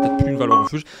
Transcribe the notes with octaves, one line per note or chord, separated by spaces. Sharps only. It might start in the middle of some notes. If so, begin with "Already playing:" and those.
Already playing: C#4 G#4 C#5
C#6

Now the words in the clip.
peut-être plus une valeur refuge.